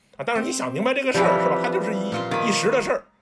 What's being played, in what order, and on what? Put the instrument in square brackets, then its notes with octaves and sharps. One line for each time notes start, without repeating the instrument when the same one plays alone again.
[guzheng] C4
[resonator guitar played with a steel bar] E3 G3 [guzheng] F3
[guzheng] A#2 F4 C6
[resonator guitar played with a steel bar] D#3 [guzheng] A#3 B5